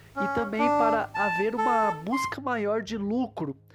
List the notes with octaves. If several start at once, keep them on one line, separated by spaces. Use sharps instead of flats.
C#4
D4
A5
A4
C6